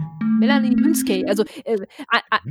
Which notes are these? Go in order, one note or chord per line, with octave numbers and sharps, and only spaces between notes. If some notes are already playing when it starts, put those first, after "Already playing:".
Already playing: D#3
A3
C4
C4
D#4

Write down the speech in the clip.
Melanie Lynskey. Also, äh, ei ei Mhm.